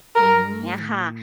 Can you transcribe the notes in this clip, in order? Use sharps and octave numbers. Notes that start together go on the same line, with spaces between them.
A#4